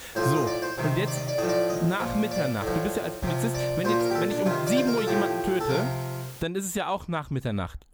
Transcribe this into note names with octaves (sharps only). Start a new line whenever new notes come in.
A2 F3 C5
D#5
D5
C5
C3 D#3
D5
D#5
D5
A2 F3 D#5
D5
D#5
A#2 F3
D5
A2 F3
C3 F3
D5
A#2 F3 C5
A#4
G4
A4
D4
C3 D#3 F4
D5
C5
A#4
A4
A2 F3 G4
A4
C3 F3 A#4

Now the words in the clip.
So, und jetzt nach Mitternacht, du bist ja als Polizist, wenn jetzt, wenn ich um 7 Uhr jemanden töte, dann ist es ja auch nach Mitternacht.